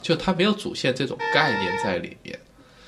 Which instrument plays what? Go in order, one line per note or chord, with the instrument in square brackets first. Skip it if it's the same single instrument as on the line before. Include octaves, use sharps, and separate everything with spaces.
[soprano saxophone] A#4 [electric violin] A5